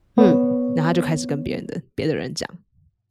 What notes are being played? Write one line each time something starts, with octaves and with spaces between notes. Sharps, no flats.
B3 C#5